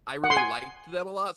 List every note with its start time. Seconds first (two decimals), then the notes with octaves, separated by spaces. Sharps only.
0.24 F#5
0.30 C6
0.37 G#5